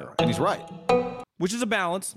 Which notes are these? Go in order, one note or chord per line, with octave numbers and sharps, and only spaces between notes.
E3
B3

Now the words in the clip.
era, and he's right. Which is a balance.